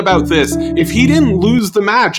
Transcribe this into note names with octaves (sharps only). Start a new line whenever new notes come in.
D2 C3 F3 D4
E4
E2 C3 E3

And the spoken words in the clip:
about this if he didn't lose the match.